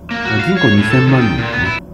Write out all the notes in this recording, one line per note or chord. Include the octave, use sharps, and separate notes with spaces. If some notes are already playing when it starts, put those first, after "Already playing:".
A#3
F#4
F5
C#5
A2
A4
D#3
G5
A#2
B3
E4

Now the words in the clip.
人口2000万人のね、